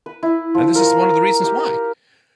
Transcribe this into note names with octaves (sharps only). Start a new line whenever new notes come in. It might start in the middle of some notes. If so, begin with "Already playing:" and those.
B4
E4
F3
A#4
E6
G4